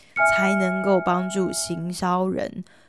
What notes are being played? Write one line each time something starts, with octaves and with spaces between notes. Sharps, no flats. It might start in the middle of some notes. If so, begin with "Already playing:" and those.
E5 G#5 F6 C#7